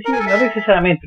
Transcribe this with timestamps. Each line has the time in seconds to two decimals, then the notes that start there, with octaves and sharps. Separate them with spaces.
0.05 A#4
0.13 G#5
0.20 A4
0.27 E5